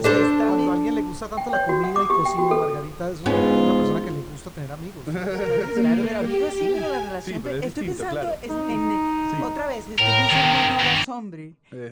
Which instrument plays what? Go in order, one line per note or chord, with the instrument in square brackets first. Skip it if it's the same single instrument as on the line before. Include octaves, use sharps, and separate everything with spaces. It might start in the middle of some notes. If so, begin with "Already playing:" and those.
[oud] D4 A4 C5
[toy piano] G5
C#5
F#4
F#5
D6
G4
G5
F#4
A4
[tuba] G#2 [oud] B3 C#4 [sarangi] F4
[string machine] A#4
A#3
G4
G#5
[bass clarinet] D#4
[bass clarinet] A2 [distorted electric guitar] A#4
[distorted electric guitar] G2 C3 [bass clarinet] D#3
[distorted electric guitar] G2 E3